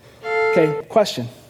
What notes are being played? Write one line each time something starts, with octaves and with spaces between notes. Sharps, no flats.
A4 F5